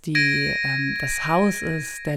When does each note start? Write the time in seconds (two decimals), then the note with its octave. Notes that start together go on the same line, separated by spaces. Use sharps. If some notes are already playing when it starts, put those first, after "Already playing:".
0.15 G#6 A#6 D7 D#7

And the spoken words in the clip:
die, ähm, das Haus ist, der